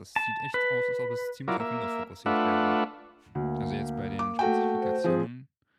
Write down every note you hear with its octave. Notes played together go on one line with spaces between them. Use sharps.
A5
B4
F#3 E4 F4 A#4 D5
A#3 E5
A3 D4 F4 B4 E5 F#5
D2 A#3
D6
A3 F#4 G5
C5
F3 C4 G#4